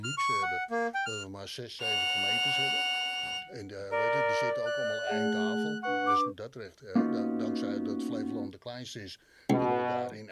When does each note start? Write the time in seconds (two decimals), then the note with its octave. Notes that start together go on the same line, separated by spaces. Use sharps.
0.04 F6
0.18 C#6
0.43 F#5
0.70 A#3
0.94 G5
1.06 F6
1.81 F#5 F7
3.91 A#4 D5
4.66 F#6
5.07 A3 G#4 F#5
5.83 D4 B4 F#5 C#6
6.07 D6
6.95 A#3 B3 C#4 D#4 F4 F#4
9.50 C#2 B2